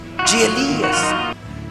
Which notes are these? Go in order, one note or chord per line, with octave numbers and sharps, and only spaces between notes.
F#4
D#4 F4
F#3
A#3
D#3
D#4 F#4
F#3 F4
D#4
A#3 F4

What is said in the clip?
de Elias.